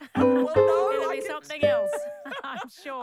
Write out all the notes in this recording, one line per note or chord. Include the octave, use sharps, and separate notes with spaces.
C4 D4 B4
G#4 A4 C5
D5